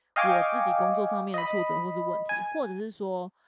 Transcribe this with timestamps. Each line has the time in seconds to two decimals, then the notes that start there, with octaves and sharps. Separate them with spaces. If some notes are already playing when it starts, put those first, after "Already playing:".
0.16 D#5 F5 G5 G#5 C#6 D6
1.34 D#5 B5
2.29 G#5